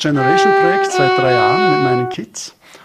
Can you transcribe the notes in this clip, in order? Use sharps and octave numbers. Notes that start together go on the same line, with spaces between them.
G4
F#4
F#4